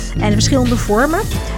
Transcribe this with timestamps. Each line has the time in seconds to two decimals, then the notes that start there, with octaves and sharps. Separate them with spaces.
0.15 A1 A2